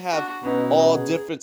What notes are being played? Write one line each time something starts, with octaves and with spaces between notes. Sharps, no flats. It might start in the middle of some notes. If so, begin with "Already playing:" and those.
D4 F#4
B2 C#4 D#4 E4 B4
G#4